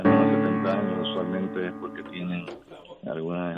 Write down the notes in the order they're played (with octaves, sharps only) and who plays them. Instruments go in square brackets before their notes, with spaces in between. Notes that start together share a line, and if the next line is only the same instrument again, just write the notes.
[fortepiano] A2 D3 C#4